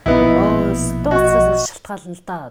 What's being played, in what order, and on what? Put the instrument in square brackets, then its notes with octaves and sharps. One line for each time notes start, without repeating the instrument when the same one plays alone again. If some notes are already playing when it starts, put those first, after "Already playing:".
[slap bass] A#1 B2 [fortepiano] B3 D#4 E4
[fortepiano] F#4 [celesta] D#5 C#6